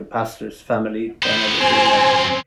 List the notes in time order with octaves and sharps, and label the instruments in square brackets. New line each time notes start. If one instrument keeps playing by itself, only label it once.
[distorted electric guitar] B3 C5
[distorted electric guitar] F#2 C4 [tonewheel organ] C5 G#5